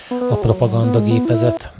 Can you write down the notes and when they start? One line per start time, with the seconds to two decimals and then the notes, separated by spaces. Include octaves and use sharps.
0.11 B3
0.21 B3
0.32 G#3
0.42 F#3
0.83 B3
0.97 G#3
1.11 B3
1.25 E4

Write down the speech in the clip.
a propaganda gépezet.